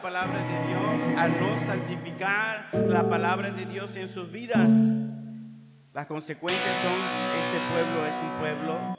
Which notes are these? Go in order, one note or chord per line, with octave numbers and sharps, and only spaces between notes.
B2 D#3 E3 C#4
A#2 G3 A3 F#4 D#5
C#3 A3
F#3 B3